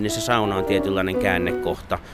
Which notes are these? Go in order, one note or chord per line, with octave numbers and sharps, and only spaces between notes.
E4
G4
A#4
D4
C#4
B3
F#4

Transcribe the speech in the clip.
niin se sauna on tietynlainen käännekohta.